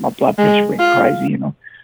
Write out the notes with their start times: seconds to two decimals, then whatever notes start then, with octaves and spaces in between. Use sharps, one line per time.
0.38 G#3
0.79 F4